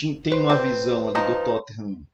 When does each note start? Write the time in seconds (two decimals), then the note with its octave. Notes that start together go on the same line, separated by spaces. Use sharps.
0.32 B4 C5
0.50 C4
1.15 D#3 F3 D#4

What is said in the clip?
tem uma visão ali do Tottenham